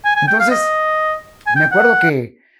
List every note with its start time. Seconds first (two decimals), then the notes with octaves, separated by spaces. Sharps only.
0.05 G#5
0.16 G#5
0.28 G5
0.40 F5
0.51 D#5
1.47 G#5
1.56 G5
1.72 F#5